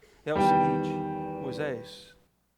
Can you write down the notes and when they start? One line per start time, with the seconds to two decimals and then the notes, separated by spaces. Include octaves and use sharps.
0.35 E2 D#3 G3 G5